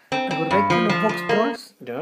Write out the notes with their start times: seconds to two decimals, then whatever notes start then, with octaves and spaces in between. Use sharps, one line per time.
0.12 C4
0.31 C4
0.51 G2
0.70 F3
0.89 F3
1.09 F3
1.29 A#3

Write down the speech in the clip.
¿Te acordáis que los Vox Trolls